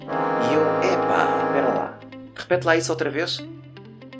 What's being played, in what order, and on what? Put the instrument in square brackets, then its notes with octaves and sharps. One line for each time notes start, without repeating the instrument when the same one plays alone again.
[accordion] D#3 E3 G#3 A#3 C4 C#4